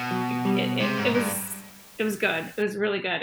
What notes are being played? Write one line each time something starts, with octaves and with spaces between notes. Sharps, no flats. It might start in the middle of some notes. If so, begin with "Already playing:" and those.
Already playing: B2
F#3
G3
C3 G#3
G#2
G2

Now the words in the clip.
it, it, it was it was good. It was really good.